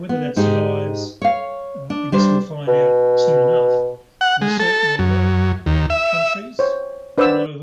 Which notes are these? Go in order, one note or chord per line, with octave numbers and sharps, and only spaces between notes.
B3
G#2 D#4 G4 G#4
C#5 F5
D4
G3 D4 C5
B2
F#5
G#3
A4
F#2
D#2
E5
C5 C#5
D4 B4 C5 D5 F#5 E6